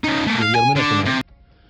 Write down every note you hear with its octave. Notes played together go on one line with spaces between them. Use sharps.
C#3 D#4
A3 A#3
F5
G#5
D3
C3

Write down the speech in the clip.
gobierno nacional,